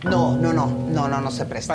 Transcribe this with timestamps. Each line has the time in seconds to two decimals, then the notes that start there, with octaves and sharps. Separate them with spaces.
0.06 E1 C3 F#6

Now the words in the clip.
No, no, no, no, no, no se presta.